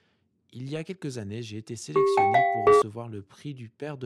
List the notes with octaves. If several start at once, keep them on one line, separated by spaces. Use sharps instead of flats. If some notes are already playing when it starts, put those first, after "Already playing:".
G4
G5
F5
G#4